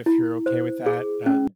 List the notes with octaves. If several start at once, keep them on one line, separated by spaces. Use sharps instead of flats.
E4
C5
G#4
C#4